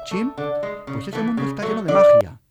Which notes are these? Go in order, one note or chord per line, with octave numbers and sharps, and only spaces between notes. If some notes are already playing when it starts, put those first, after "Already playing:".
Already playing: E5
A3
D3
G#3
C#3
E3 A3
C#3
F#3 A3
D3 D5